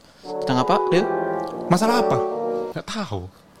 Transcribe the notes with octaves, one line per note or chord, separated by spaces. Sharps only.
D3 F#3
F#4 G#4 B4
A2 E3 F3 G#3 C#4 G4
A#1 D#2
F#3 A3 D4 F#4 G4 A4
B2 D#3 F#3 G3 A#3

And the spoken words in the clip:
tentang apa, Leo? Masalah apa? Gak tahu.